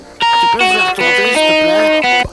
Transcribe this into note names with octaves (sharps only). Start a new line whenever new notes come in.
A#4
F#4
B3
D#4
B3